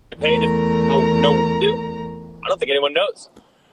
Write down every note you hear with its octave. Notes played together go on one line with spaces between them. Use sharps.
E2 A3 A#4 A#5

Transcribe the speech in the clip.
paid if no no do. I don't think anyone knows.